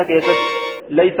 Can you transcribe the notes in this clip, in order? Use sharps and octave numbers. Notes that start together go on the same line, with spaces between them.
A#4 C5 D5 C#6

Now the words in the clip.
كيست ليس